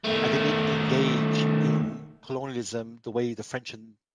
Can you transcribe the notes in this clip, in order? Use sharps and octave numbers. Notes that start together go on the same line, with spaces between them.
D#3 A3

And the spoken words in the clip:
and they didn't engage in colonialism the way the French and